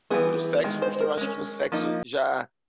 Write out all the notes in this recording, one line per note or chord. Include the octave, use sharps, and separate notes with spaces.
E3 G3 B3 G#4
D#3 G#3
C5
A#4
G#3 C#4
F3 A#3 D#4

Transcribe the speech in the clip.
pelo sexo, porque eu acho que no sexo já